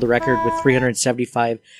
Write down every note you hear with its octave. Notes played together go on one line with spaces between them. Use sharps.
E4
A5